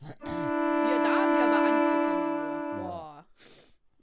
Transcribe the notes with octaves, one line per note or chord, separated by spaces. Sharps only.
D4 E4